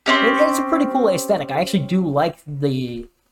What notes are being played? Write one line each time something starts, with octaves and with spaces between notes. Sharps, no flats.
C4 C#4 G4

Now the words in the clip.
it, it's a pretty cool aesthetic. I actually do like the